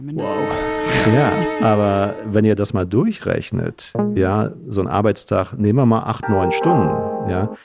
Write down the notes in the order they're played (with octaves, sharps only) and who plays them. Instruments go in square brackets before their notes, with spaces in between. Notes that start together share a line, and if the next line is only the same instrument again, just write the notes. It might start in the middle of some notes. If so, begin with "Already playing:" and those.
[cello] D#4 A4
[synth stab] A#2 G#3
[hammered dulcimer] G4 A#4 A5
D#3 G#3 A3 C4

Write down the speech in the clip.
mindestens. Wow. Ja, aber wenn ihr das mal durchrechnet, ja, so ein Arbeitstag, nehmen wir mal acht, neun Stunden, ja,